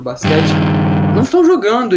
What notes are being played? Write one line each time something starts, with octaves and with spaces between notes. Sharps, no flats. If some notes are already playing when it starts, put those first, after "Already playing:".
G2 D#3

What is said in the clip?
o basquete não estão jogando,